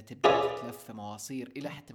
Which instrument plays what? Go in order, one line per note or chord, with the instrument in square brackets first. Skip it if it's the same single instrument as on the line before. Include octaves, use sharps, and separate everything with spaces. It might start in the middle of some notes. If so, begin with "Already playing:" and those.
[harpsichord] F4 G#4 B4 C#5 D5 E5